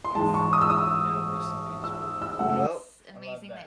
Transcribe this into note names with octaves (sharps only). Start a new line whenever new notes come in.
C6
G#2 E3 G#3 A5
C#6
D#6
E6
D#6
E6
E6
F#2 C#3 F#3 A3 F#5